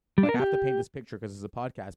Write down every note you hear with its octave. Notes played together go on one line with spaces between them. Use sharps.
G3
D4
A#4
B3
G4